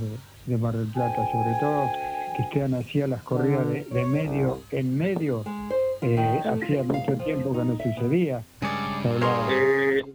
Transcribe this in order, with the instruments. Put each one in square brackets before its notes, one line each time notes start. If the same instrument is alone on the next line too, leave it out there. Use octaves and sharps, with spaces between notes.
[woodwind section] D2 G5 G#5
[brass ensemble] D3
C#5
C2
[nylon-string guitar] G#3
C5
F4
D#3
A3
F4
F5
F3
D#4
E5
B2
[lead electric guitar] G2 [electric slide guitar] C#3 G#3 C#5 [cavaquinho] G#4 D5
[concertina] G#4 [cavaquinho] A#4 C6 C#6 [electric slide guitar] C5 C#5 F5